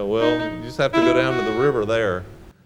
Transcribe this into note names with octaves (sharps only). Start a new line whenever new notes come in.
D#4
E4
F#4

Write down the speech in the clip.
Well, you just have to go down to the river there